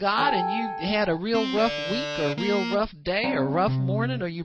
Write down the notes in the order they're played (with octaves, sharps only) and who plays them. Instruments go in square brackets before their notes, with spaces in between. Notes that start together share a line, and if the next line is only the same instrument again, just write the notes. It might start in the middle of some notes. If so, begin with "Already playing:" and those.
[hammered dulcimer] A4 G5 G#5
[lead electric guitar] C4
A4 D5
A#3
[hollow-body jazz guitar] G3 C4 F5 F#5 A#5
C3